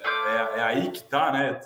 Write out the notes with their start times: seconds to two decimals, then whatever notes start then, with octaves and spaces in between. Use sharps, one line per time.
0.04 A3 F4 D6 G6